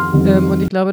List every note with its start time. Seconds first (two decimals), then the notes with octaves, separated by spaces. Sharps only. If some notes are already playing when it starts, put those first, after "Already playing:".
Already playing: F2 D#3 G3 C6 F6
0.12 F2 D#3 G3